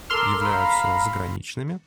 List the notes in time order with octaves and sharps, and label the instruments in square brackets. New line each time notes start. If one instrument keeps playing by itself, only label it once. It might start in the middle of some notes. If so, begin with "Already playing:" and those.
[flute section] A4 A#4 D6 [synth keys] C6 E6 F6
[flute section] F5 A#5 B5